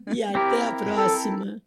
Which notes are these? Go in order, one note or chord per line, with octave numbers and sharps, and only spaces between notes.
C4 E4 G4 A#4
A4